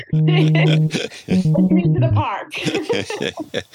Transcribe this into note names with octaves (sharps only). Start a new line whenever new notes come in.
D#3
F#3
D#3
F#3
F#3
D#3
B2
G#2